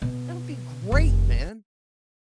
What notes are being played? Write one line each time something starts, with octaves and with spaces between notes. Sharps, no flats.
B2
F1 D#3